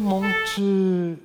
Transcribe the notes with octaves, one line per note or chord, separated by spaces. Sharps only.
A4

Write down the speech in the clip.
monte